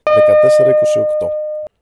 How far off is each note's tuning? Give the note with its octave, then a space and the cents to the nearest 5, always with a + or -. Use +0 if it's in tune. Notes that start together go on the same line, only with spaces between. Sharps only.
D#5 -35